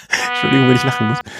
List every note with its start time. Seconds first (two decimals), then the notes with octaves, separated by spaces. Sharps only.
0.17 B3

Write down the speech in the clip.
Entschuldigung, wenn ich lachen muss.